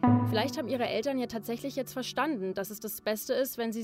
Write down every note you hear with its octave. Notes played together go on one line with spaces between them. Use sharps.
A2 B3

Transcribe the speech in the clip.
Vielleicht haben ihre Eltern ja tatsächlich jetzt verstanden, dass es das Beste ist, wenn sie